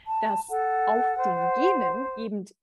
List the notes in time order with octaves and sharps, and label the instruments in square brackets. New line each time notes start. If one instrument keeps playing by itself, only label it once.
[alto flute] A5
[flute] A4 [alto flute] F#5
[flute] C5